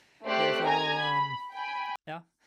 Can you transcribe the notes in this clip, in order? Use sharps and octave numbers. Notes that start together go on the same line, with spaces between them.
A3 C4 G4 C5 D5 F#6
G#5 A#5 G#6
B5
G5 G#5 B5